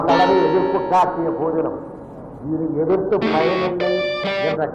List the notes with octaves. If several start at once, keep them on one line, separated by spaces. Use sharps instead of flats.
C#4 A4 A#4
A3 D#4
D2 F#4
D5
G3 D5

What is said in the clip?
தடவை எதிர்ப்பு காட்டிய போதிலும் இது எதிர்த்து பயனில்லை என்ற